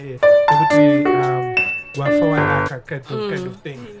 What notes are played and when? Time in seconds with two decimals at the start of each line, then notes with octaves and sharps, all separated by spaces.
0.23 D5
0.48 A5
0.70 D4
1.05 F#4
1.57 E7
2.05 D4
2.38 G1